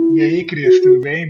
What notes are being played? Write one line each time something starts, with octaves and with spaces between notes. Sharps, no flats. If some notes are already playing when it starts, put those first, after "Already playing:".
Already playing: E4
F#4
F#4